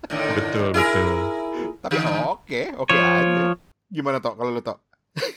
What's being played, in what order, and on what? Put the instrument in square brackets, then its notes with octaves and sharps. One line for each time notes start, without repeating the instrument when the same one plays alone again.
[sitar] A2 D3 D#3
E4 G#4 A#4
D3
[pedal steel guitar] F3 C#5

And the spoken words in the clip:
Betul, betul. Tapi oke, oke aja. Gimana tok kalau lu tok?